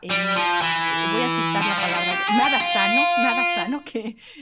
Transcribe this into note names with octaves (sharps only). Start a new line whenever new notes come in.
G3
F3
E3
F3
G3
E4
F4
G4
G#4
G4
F4